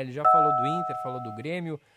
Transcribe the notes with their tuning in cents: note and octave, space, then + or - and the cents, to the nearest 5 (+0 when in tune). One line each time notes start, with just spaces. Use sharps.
D#5 +30 F#5 +0 E6 -10